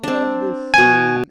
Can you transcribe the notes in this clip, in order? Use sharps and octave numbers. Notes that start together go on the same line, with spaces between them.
C4 D4
B2 G#5 C#6